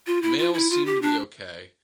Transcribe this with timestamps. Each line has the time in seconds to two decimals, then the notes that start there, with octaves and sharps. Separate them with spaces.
0.07 F4
0.22 E4
0.38 F4
0.54 E4
0.70 F4
0.86 G4
1.02 D4